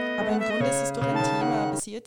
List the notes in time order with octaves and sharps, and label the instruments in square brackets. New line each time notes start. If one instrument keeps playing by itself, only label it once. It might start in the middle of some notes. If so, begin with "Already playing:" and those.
Already playing: [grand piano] A3 B3 [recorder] D#5
[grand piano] A3
[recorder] F#5
E5
D#5
[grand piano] C#3 [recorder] C#5
[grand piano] C#3
[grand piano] D#3 [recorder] A5
[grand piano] C#3
[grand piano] D#3 [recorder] F#5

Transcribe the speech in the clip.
Aber im Grunde ist es durch ein Thema basiert.